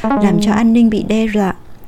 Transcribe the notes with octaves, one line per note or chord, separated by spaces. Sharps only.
A3
C#4
G#3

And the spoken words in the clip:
làm cho an ninh bị đe dọa.